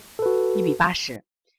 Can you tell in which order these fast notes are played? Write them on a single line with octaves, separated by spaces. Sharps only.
A4 B4 F#4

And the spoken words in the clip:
一比八十，